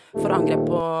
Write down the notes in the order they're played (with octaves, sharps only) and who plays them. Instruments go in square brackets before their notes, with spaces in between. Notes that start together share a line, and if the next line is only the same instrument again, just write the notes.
[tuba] D#1 [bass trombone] A3 [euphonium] G4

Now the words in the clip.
for angrep på